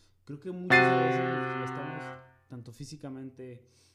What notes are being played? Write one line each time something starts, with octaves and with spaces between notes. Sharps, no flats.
C3 F#4 A6 C7 D#7